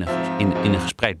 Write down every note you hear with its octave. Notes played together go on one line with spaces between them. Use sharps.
G#2 F3 C4 E5
G#2 F3 G#3 C4